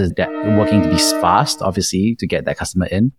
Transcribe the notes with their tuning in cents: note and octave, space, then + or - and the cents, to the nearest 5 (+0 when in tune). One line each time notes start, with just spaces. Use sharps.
D#4 -40 A#4 -40 D#5 +45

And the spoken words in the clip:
is that working to be fast, obviously, to get that customer in.